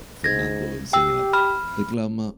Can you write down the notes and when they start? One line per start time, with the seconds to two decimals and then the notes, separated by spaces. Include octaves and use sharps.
0.24 G#2 G#6 A#6
0.93 G4 G5 E6
1.33 B5 F6